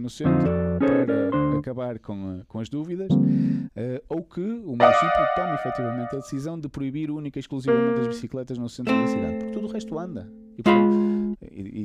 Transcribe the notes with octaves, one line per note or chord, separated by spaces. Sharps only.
F2 D3 F3 C4 D#4 F4
F2 F#4 A4 D5
C#4 D#4 G#4 A4 C5 C#5
C#4 A#4 D5
D2 D4 C5 C6
D3 F3 G3 A#3 C4
D5 D#5 F5 F#5 D6 D#6
A#3
A3 C4
G#3 F4 F5 B5